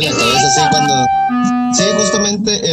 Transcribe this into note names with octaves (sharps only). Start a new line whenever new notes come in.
G4 G#4 A#4 C5 E6
G5
B3
F#4 D5 D#5